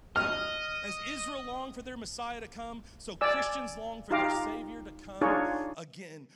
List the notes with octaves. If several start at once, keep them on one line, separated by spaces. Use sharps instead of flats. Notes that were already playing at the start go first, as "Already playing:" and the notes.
D#5 F6
D5 G#5 E6
D#4 F4 G4 F5 A#5 D6
D4 D#4 F4 G#4 C#5